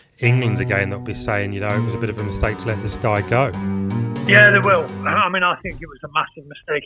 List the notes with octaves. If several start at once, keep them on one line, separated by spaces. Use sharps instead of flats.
B2
A#2
G2
F#2
G2
F#2
F#2
G2
A#2
C#3
B2
G2
F#2
G2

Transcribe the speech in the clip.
England again that will be saying, you know, it was a bit of a mistake to let this guy go. Yeah, they will. I mean, I think it was a massive mistake.